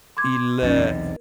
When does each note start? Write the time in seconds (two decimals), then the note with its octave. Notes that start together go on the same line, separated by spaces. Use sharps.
0.17 C6 D6 G#6
0.62 B1 F2 C#4 D#4 D#5 A6
0.75 B1 E2 C3